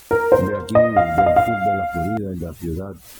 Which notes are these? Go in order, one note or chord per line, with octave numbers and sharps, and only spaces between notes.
A#4
C5
D#5
F5
F5
D#5
F5